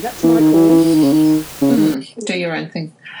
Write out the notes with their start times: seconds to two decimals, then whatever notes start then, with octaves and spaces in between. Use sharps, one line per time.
0.23 E3
0.39 D#3
0.53 E3
0.69 E3
0.84 E3
0.94 D#3
1.03 C#3
1.12 D#3
1.61 C#3
1.77 D#3